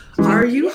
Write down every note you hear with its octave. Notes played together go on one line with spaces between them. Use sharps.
E3 G#3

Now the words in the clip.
Did "Are you it?